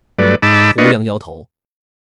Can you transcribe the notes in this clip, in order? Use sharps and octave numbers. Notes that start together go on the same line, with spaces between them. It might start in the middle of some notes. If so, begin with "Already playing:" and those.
G2 F#3 A3 B4 D5
G#2 D#4 A5 B5 D6 E6
A#3 D4 F4 B4 D#5 C#6